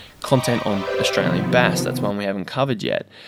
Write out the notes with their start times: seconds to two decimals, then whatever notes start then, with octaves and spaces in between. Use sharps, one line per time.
0.21 D#5 G5 A#5 B5 C#6 D6
0.65 G4 B4 C5 D5 E5 G5
1.16 C3 D#3 F3 B3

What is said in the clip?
content on Australian bass? That's one we haven't covered yet.